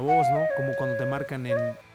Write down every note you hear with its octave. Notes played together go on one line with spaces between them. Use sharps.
F#5
F5
D#5
C#5
C#5
D#5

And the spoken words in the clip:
voz, ¿no? Como cuando te marcan en